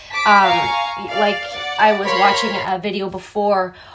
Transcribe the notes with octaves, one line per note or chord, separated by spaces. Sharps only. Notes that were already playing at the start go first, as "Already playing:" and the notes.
A5 D6 B6
F5 G#5 A#5 C#6
D5 F5
D5 F#5 A6
A#4 C5 C#5 F5 B5 C6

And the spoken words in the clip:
Um like I was watching a video before